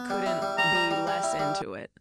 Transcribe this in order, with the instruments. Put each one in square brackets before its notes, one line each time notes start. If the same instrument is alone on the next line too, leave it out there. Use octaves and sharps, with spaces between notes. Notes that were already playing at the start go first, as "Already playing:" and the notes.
Already playing: [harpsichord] B3
G3
E4
G3
[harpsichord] G3 [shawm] A#5
[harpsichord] G3
G3
G3
E4
G3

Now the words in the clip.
couldn't be less into it.